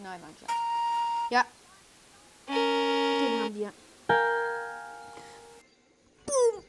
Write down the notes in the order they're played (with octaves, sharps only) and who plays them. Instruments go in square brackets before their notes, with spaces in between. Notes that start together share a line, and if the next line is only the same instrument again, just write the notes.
[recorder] A#5
[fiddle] C#4 A#4
[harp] A#4 F5 G5 G#5